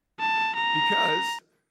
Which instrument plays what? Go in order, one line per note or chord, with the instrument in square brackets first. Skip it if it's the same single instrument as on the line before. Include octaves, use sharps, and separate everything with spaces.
[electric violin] A5
A#5